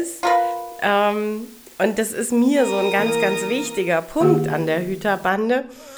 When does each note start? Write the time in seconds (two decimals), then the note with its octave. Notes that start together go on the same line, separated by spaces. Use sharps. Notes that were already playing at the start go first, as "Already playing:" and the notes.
0.23 F4 A#4 B4
2.58 A#4 A#5 D#6
2.98 E3 A#3
4.20 D#3 A#3 G4 G#4 F#5